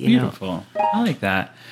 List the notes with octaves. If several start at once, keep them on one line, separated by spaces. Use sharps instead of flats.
D#5 G#5 A#5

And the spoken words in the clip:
You know, Beautiful. I like that.